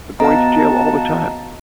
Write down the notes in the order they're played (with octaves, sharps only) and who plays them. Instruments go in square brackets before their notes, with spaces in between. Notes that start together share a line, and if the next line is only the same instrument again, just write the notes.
[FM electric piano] B3 F5 [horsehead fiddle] F#4 A5 [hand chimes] D#5 A#5